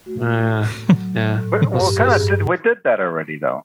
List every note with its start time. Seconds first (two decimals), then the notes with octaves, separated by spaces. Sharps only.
0.06 A3 F#4
0.49 A2
0.92 F#3
1.35 A2
1.78 G2 G4
2.07 G#4
2.21 G2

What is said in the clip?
Uh, yeah. We, well, kind of did we did that already though.